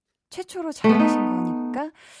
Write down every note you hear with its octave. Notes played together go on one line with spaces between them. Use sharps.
A3
B3
A3
D#4